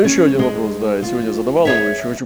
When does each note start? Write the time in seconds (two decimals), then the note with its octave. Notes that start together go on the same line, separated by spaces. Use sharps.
0.04 C#4
0.39 G#3
1.02 F4
1.65 G#4 C#5 E5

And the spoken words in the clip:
еще один вопрос, да, я сегодня задавал его, еще хочу